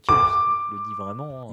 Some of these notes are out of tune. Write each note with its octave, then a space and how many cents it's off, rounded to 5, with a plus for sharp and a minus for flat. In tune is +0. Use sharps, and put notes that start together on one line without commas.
D6 +10